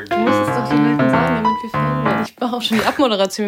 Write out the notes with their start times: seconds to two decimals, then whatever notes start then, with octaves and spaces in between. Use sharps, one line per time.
0.11 F4
0.27 G#2
0.47 C2
0.71 D3
0.99 C3
1.13 E2
1.45 B5
1.74 D2
2.05 A1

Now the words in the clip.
Du musst es doch den Leuten sagen, damit wir Fame werden. Ich mache auch schon die Abmoderation.